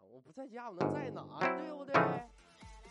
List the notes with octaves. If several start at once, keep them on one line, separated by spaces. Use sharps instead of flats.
G1 G#2
F#3 C4 E4
A2 C#3 E3 F3 A3 D#4